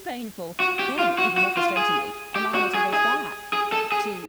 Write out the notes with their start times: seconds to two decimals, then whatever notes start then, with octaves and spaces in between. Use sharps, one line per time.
0.60 F#4
0.79 G4
0.99 F4
1.18 F#4
1.38 F#4
1.57 F4
1.77 G#4
2.36 G4
2.55 F#4
2.75 G#4
2.94 G#4
3.53 G#4
3.72 A4
3.92 G#4